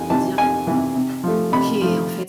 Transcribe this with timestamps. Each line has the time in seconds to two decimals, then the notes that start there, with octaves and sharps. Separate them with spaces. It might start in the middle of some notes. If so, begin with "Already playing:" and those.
Already playing: F2 G#5
0.10 C3 E3 A5
0.38 F2 G#5
0.67 C3 E3
0.95 C3
1.24 F3 A3
1.52 C3 B5
1.81 F3 A3